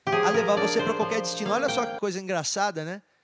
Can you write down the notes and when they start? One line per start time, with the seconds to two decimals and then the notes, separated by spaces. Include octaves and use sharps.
0.07 G4
0.12 F3 G#4
0.34 A#4
0.57 D4 D5
0.79 C5
1.01 F3
1.45 A#3 F5
1.68 G5